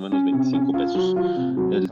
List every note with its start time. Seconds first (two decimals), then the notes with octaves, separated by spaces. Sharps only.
0.12 C#4
0.32 C3
0.53 C#4
0.74 F4
0.95 F#3
1.16 F4
1.36 C3
1.57 F#3